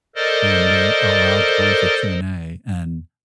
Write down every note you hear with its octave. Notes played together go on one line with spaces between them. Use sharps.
A4 A#4 C5 D5 D#5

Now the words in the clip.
And we allowed time for Q&A and